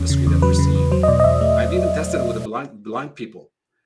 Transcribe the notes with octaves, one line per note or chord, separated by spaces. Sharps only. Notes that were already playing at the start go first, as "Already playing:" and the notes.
Already playing: E2 C#4
C#3
E2
F#3 B4
C#3
E2
F#3 C5
D#5
B2 D5
D#5
E2 E5
A3